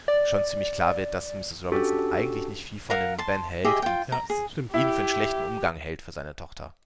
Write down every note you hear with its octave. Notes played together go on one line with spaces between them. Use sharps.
D5
C#4 D4 F#4 G4 A4
A#4 F5 F#5
A5 C6
G4 G#4 D#5 E5
F4 G5
A#5
G#4
E4 G4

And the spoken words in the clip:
schon ziemlich klar wird, dass Mrs. Robinson eigentlich nicht viel von dem Ben hält und ja, ihn für einen schlechten Umgang hält für seine Tochter.